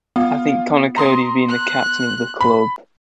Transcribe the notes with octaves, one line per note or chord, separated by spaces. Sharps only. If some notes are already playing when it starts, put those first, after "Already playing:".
B3 F4
A#5 C6 D#6
F#6
B5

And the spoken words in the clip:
I think Conor Coady's been the captain of the club.